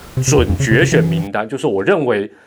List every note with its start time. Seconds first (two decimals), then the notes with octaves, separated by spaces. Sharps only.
0.17 C3
0.28 C3
0.38 E2
0.49 F2
0.60 C#3
0.71 C3
0.82 C#3
0.92 E3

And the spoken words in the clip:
准决选名单，就是我认为